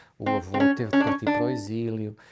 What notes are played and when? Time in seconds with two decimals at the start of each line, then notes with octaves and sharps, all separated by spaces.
0.26 C4
0.54 C4
0.60 C#4
0.93 C#4
1.00 D4
1.07 C#4
1.27 D4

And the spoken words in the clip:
o avô teve de partir para o exílio